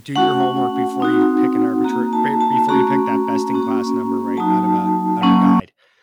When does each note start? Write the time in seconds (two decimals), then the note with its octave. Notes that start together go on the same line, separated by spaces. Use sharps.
0.16 A3 C#4 F#4 F#5
1.00 C4 D#4 F#4
1.84 A#3 D#4 F#4 A#5
2.13 A5
2.41 A5
2.69 A3 C#4 F#4 A#5
3.53 A#3 C#4 F#4
4.37 F#3 A#3 D#4 F#4 A5
5.21 F#3 A#3 C#4